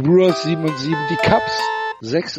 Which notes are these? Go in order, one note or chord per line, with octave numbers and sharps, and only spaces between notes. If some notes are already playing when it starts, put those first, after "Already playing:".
E4 G4 D#6
B4 C5 C6
A4
B4 E5
C5 A#5